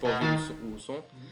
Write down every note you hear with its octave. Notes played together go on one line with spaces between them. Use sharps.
B2
D#3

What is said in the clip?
para ouvir o som, o som,